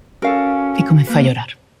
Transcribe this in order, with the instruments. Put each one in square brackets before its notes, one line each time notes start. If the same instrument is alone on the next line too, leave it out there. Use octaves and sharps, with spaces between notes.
[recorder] C#4 [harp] F#4 A4 [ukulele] A#4 F5
[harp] A#3 B4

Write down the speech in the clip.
Y comenzó a llorar.